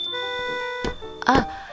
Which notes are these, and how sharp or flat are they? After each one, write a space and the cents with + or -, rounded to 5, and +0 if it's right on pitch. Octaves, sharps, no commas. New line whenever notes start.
B4 +0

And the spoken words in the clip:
あ、